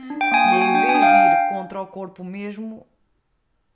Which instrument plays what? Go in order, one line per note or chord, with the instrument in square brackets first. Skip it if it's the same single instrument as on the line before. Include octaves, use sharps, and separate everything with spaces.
[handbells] D4
G5
A#3 G#5
F#4 G5
G#5
D4 G5
G#5
D4
F5 G5